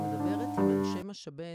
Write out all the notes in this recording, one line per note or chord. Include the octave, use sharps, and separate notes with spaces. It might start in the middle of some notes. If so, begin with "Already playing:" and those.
Already playing: G#2
D4
G2